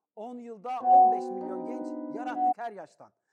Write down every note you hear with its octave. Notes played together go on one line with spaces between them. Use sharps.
B3 C4 F#4
D4 D#4
B4
F#5 G#5 B5